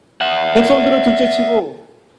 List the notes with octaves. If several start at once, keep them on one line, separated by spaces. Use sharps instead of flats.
E5 F#5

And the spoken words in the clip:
백성들을 둘째치고